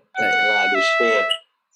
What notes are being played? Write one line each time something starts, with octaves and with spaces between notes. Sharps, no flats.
F#5
E5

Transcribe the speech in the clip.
hát rád is fél.